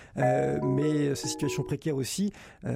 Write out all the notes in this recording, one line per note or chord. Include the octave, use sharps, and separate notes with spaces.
C#5 D#5 F#5
D#4
F#4
A#4
C#5
D#4
F#4